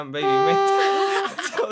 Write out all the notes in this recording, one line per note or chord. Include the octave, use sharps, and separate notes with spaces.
G4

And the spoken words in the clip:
en Baby Metal.